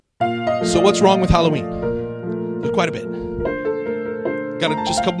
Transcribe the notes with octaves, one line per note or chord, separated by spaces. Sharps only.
A#2 F5
D#5
F3 A3
D5
A#2
F3 A3
A#2 A#4
F3 A3
A#2 A#4
F3 A3
A#4
D3 C5
A4
A3 A#4
A#4
D3 C5
A3 A#5
A5
G5
F5